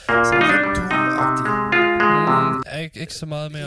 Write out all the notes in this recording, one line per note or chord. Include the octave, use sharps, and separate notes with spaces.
A#2 A#3
G3 F4
D#4
D4
G3
C3 D#4
C3
G#3
G#3 F4
G#3
C3